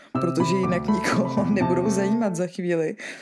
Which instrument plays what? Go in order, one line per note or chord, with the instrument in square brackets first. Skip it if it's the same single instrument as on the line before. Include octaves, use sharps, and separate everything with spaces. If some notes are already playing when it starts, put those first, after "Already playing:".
[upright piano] C3 E6
C3 B5
D2 D6
A3 B5
C3
B5
E2
C3 A5
A3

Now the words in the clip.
protože jinak nikoho nebudou zajímat za chvíli.